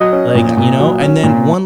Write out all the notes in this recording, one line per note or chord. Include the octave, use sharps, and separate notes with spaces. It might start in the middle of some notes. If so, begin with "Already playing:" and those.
Already playing: F#3 D#5
C#4
A#2
A#2
F#3
C#4
A#2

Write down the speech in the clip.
Like Yeah. you know. And then one